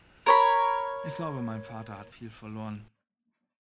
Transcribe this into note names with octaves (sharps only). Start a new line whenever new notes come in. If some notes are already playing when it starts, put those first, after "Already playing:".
A#4 C#5 B5